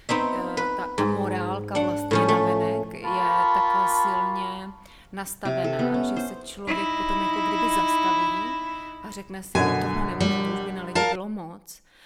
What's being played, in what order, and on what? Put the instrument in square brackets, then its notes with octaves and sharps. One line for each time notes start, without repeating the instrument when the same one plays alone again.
[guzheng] B3 C4 D#4 E5
B4
G#2
D4 F#5
A2 F3 C#4
A3
[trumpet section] F4 G4 A#4 A5 B5 C#6
[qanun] C3
A4
B3
C#4
C5
[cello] D#4 E4
[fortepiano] F#2 B2 D3 [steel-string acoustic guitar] G#5
[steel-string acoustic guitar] G3
A#4 F5 A5